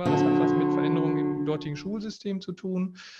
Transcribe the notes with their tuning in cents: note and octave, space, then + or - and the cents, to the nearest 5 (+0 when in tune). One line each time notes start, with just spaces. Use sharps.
D3 +0 F#3 -40 C4 +0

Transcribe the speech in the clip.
war. Das hat was mit Veränderungen im dortigen Schulsystem zu tun.